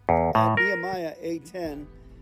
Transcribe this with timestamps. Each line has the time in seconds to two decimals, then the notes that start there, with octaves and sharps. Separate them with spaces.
0.09 E2
0.35 A2
0.57 A#4